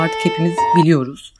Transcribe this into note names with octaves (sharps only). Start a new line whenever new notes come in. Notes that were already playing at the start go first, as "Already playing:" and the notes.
Already playing: A4
A#5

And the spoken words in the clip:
artık hepimiz biliyoruz.